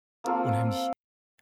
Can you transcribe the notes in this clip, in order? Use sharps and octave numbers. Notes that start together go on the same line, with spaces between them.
A#3 C4 F4 A4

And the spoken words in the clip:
unheimlich